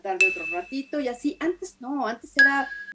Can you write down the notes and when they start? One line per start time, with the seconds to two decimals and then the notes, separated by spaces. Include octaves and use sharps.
0.21 E7
2.39 G#6